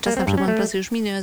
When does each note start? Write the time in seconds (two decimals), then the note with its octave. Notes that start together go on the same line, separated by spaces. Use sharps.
0.06 A#3
0.17 C4
0.27 G2
0.37 C#4
0.48 A3